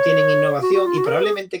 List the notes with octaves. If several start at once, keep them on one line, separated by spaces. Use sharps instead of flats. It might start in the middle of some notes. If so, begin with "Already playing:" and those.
Already playing: C#5
F#4
F#4
F4
F#4
A#4
B4
G#4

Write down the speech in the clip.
tienen innovación y probablemente